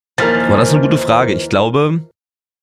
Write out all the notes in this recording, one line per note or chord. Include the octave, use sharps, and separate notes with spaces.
D#2 E3 F3 A#4 F6 A6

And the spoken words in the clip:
Boah, das ist eine gute Frage. Ich glaube,